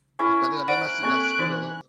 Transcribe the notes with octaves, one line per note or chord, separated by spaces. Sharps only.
C#4 E4 A#4
C5 D5 F#5 F#6 D7
A#3 C4 A4 C#5 G#5 A#5
E3 D#4 C5